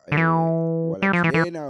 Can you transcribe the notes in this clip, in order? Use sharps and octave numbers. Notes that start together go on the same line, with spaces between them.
D3
E3
G3
F3
E3
E3